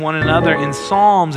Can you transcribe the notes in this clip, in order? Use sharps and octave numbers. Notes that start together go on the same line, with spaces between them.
D#2 B2 B3 D4 F4 A6
G#3 E4 G#4 B4 C#5 G#5
C#6
G#5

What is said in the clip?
one another in psalms